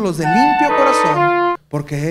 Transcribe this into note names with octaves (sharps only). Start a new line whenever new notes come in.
F#5 A5
D4 D#4 A4 B4 C#5 D#5
F4